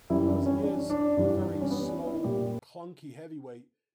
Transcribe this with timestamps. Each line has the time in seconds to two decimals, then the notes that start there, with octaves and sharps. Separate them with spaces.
0.10 F#2 E3 G3 E4
0.27 D4
0.46 C#4
0.63 D4
0.90 D4
1.17 G2 E3 G3
1.61 C#4
1.70 B3
1.88 D4
2.06 E4
2.24 A#2 G3 G4